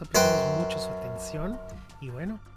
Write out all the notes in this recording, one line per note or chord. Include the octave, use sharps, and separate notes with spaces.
F#2 B4 C5 G5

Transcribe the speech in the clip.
Apreciamos mucho su atención. Y bueno,